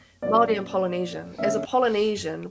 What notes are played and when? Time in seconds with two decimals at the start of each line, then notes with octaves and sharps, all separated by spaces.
0.22 A#2 F#3 C#4 D5
1.38 D3 A#3 C#4 E5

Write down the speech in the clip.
Maori and Polynesian. As a Polynesian,